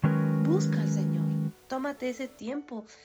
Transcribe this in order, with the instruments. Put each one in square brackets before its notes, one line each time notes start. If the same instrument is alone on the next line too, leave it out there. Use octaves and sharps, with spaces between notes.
[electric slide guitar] D#3 F#3 G#3 C#4 A#4 B4